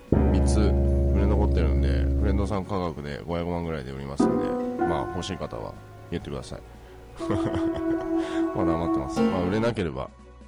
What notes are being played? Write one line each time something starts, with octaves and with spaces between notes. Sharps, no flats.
C#2 F#2 B2
B3 C4 F4 G4 B4 C5
F4 F#5
E4 F#4
C#3 A3 C4 A#4